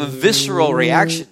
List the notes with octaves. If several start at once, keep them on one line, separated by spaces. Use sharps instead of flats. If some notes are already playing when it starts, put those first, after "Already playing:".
Already playing: C3
C#3
E3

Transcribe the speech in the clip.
a visceral reaction